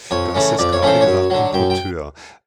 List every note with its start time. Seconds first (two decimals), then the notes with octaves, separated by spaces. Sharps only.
0.11 F2 C#5
0.35 C#3 E3 A3 C#4
0.59 F2 D5
0.73 C#5
0.82 C#3 E3 A3 C#4 C5
1.01 C#5
1.06 F#2
1.30 D3 F#3
1.53 F#2 G5
1.70 G5